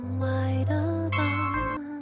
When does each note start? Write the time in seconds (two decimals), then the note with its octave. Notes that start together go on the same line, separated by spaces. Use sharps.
0.03 G2
1.12 C6 C#6 E6
1.54 A1 C5